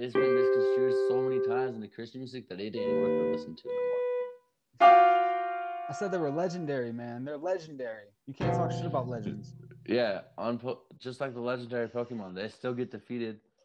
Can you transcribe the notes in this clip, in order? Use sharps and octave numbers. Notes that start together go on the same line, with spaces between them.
G4 C5
D#2 B4
B4
F4 F#4 F5 G5 D6 F6
G#1 B2 F3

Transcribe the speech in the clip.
it's been misconstrued so many times in the Christian music that it ain't worth to listen to no more. I said they were legendary, man. They're legendary. You can't talk shit about legends. Yeah, on po- just like the legendary Pokemon, they still get defeated